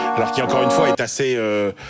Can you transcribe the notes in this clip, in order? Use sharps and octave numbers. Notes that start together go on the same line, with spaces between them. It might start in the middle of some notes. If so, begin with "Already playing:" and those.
Already playing: A#3 D4 F#4
F#3 A#3 C#4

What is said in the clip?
alors qui encore une fois est assez euh,